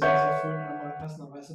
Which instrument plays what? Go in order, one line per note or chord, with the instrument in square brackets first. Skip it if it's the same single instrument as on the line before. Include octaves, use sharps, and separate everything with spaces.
[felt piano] B4 C#5 E5 F#5 C#6 G6